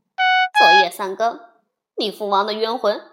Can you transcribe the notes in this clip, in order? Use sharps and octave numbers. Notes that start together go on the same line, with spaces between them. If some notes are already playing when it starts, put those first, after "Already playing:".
F#5
G#5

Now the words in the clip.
昨夜三更，你父王的冤魂